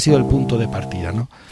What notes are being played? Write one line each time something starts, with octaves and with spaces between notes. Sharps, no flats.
C2
C2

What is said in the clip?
sido el punto de partida, ¿no?